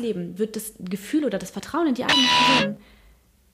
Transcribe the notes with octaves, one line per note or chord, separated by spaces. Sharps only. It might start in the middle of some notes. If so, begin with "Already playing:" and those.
D#2 B5